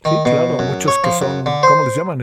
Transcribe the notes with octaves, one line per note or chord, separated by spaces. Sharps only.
D#3
B2
F#2
C#5
F3
F#2
D3
C5